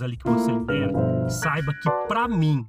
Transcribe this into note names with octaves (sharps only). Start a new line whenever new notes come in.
A3 A#3 E4 F4
G#1 G2 C#3 B4 F6
G1 B2 F3 C5 E5
F#6 G#6 A#6 D7
F#4 B4 D5 A5 C6 D6
A#4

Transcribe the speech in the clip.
ali que você lidera, saiba que para mim